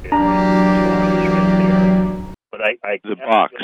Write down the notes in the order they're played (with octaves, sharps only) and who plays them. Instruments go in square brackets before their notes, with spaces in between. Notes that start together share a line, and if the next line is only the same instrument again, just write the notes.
[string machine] E3 F#3 [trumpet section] A#3 G4 D5 [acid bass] D4 [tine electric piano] A#5